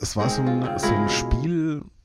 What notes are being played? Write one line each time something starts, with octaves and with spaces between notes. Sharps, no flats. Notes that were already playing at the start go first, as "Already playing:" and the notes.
D#3 G#3 C4
F4
C#3 C4
G#3 E4 F4 A#4
B2